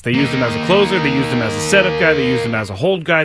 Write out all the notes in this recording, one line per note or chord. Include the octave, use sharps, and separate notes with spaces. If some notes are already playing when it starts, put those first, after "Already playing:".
A#3 D#4